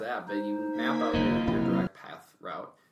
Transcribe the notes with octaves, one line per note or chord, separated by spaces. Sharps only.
D#4 C5
A#3 G#6 B6
F#1 E2 A#3 F4 D#5
C3 F3 F#3 C4 E4 F6